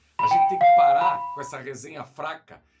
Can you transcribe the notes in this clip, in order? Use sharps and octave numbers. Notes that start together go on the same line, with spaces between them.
B5
G5
F5
B5